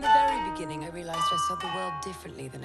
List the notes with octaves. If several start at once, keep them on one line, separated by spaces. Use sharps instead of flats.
A4 F#5 A5
D#4
B5 D6
F#4 G#5